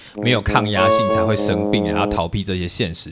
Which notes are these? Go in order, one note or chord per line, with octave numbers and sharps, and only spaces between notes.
G#2
G#2
A2 C#5
A2
G#2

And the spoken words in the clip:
没有抗压性才会生病，然后逃避这些现实。